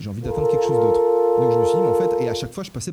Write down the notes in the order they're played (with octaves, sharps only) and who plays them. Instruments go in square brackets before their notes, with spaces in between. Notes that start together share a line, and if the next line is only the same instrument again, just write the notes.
[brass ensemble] F4 A4 A#4